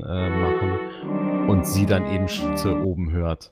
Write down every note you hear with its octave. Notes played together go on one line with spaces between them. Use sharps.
E3 F#3 F#4 A4
D#3 F#3 G3 C4 D4
G#3
D#2 G3 D4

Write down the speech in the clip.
äh, machen und sie dann eben Schritte oben hört.